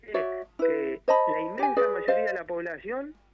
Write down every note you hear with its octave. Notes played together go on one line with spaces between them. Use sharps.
F#4 C#5 D5 E5
E4 B4
C5 D#5 A5 B5
G4 G#5
G#4 B4 D5
C5 D#5 F5